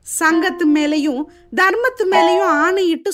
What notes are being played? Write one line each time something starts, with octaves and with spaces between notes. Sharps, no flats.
F4
E5 G#5 B5